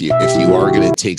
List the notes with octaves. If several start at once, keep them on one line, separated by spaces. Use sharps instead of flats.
B2 E5
G4
F#3 A3 E4
F#4
D3 G4
E4